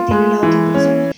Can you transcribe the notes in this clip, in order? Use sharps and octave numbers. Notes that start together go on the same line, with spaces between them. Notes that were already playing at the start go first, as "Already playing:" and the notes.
Already playing: F4
G#3
E3
C#4